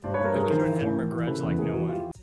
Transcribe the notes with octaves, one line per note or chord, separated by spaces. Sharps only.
G2 C5 D5
B4 C#5
G2
A#4 C5
G2 G#4 A#4
D#3 A#4 C5
E3
A2
E3
E3
C#3 A4 B4
E2
E2 G#4 A#4
E3 F#4
F4 G4